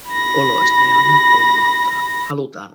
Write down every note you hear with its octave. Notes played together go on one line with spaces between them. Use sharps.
B5 A#6